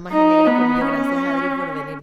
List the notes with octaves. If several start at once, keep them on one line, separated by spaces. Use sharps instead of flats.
D#4
B3
C#4